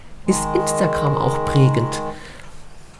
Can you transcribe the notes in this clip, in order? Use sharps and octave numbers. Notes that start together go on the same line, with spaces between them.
D#3 G#3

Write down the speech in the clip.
ist Instagram auch prägend.